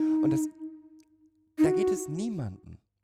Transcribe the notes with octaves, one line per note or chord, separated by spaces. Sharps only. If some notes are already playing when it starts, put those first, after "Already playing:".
Already playing: D#4
D#4
F#4